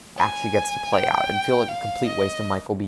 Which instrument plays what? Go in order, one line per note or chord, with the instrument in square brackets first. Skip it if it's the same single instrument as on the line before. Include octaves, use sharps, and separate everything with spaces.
[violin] G#5
G5
F5
D#5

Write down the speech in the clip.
actually gets to play out and feel like a complete waste of Michael B.